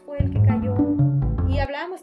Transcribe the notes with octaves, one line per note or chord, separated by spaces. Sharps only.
F#2
G#2
A3
G2
D4
C#3
A1
F2
F#1